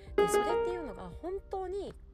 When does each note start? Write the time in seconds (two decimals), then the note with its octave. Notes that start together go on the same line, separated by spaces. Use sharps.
0.18 G#4
0.34 G#4
0.49 A#4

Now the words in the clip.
でそれっていうのが本当に